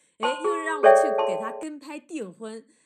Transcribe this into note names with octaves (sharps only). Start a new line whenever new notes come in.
C5 A5 C6
G#4
G#4 A4 C#5 D5 E5 G5
A5 C6